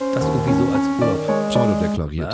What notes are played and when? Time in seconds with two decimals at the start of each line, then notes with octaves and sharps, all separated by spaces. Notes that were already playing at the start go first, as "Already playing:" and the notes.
Already playing: C#4 C5
0.21 D#2
0.48 C#4
0.75 C#4
1.02 D#3 D5
1.28 G#3 C#5
1.55 G#3 D5